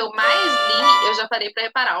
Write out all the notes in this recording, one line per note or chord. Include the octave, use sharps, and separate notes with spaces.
D5 F5
B5 D6